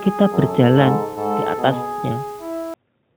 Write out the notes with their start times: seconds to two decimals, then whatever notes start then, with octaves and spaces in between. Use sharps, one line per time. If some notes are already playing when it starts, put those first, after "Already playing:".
Already playing: G#4
0.32 F#2 A4
0.75 G#2
1.16 G#2 A4
1.57 B2 G#4
2.41 E4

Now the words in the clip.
kita berjalan di atasnya.